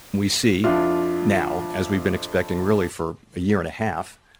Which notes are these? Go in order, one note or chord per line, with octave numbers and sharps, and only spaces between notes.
F2 D4 E4 F4